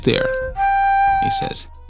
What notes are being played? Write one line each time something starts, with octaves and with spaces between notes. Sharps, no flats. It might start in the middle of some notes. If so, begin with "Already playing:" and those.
C5
G5